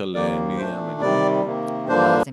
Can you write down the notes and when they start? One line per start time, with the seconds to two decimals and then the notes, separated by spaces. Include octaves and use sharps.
0.14 D#2 D#3 A#3 D5
0.57 A#2 A3 D4 C5
1.01 C3 D#3 G3 D5
1.45 C3 D#3 A#3
1.88 G2 D3 F3 A#3 D4 C5